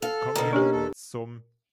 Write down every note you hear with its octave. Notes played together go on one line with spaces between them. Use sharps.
A4 F5
B2 A#3
C#4 D4 G4
E2 A4